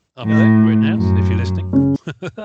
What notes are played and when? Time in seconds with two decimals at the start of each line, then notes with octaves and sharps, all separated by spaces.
0.24 A2
0.98 F#2
1.73 C#3 C#4